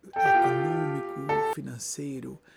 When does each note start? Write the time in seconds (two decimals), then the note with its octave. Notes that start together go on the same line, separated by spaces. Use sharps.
0.16 A4 G5
0.25 G4
0.34 F4
0.44 G4
1.29 A4